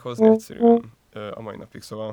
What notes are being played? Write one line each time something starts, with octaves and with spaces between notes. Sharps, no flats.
A3
A#3